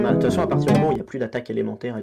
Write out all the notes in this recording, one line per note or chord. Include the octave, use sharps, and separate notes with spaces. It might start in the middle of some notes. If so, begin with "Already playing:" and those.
Already playing: G#3
C3 E3
F#2
D3 F3
D3 G#3
G3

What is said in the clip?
masses. De toute façon, à partir du moment où il n'y a plus d'attaque élémentaire et